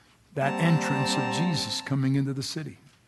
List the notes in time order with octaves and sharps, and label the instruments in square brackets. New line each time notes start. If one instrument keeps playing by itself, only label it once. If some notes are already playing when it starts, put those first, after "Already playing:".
[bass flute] G3 [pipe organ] A#3 F#5 [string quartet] C4 [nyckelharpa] A5 A#5